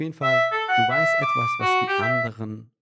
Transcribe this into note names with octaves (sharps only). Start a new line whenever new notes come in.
E5
A4
F#5
E5
D6
F#4
G4
E5